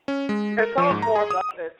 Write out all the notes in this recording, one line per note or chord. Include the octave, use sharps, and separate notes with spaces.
C#4
G#3
A#4
F3
G#2
A#5
G#4
D#6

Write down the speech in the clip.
And tell us more about that.